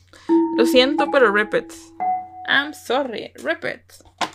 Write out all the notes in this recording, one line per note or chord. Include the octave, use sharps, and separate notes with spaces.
E4
G#5
F#5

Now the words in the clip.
Lo siento, pero repeat. I'm sorry, repeat.